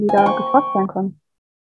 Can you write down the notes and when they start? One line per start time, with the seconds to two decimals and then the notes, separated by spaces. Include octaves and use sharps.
0.09 G#5
0.17 G5
0.26 C#6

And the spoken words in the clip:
die da gefragt sein können.